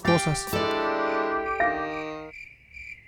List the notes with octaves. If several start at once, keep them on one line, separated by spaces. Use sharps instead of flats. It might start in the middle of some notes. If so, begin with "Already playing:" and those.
G4 F5 G5 A6
G#3 D4 E4 A4 D5
D#3 F5 A#6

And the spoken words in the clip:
cosas?